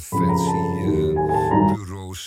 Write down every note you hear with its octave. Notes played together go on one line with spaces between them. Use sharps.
F2 C#3 F3 B5
A#5
A5
D#2 D#3 F#3
G#5
G#5
A5
G2 D#3 F#3 A#5